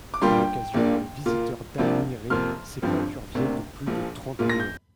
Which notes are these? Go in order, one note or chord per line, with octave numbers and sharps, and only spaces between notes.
D6
G1 G2 G3 A#3 F4 G5 C6
A#1 A#2 A#3 D4
A#2 A#3 F4
C2 C3 F3 A#3 D4
F2 C3 F3 A#3 C6 F6
G1 G2 D3 F3 C4
D2 C3 A#3 D4
A#1 A#2 F3
A#1 A#2 A#3 F4
A#6
G6